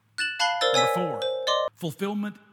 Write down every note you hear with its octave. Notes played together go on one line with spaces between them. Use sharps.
F#6 A6 E7 F#7
F5 A5 B5 F#6 C7 G7
A#4 C5 D5 E6 A6
C#5 G#5 E6 B6
C5
D5 D#5 C6 D6